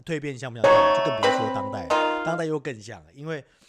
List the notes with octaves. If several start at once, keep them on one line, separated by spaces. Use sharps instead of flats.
A3 D#4 F#4 C#5
C4 B4 B5
D#3 D#4 F4